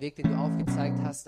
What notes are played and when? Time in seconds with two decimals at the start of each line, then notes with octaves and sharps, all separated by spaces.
0.24 E3 A3 C#4
0.67 B2 F#3 C#4